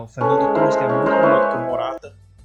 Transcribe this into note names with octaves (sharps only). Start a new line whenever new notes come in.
C#4 A4 B4
G#3
E4 A#4 C5
G#3
C#4
G#3 A#4 C5
E4 B4 C#5